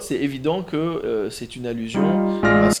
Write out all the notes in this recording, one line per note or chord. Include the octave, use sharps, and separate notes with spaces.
G3 D#4 F4
A1 G#3 F4 D5 F6 A#6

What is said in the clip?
c'est évident que c'est une allusion à ce